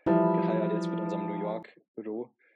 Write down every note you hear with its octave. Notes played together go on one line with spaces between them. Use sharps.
E3 F3 G3 E4